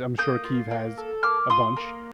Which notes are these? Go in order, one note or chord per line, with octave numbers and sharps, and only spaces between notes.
A#3 D#6 G6
F4
A#3
A4
A#3 D6 F6
F4 C6 D#6
A#3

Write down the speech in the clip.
I'm sure Kiev has a bunch,